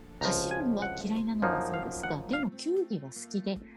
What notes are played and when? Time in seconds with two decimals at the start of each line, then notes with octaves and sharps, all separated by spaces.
0.21 C#2 C3 F3 A#5
0.51 G#5
0.82 F#5
1.42 F#2 F3 A#3 D#4
1.74 F5
2.03 F#5
2.33 F5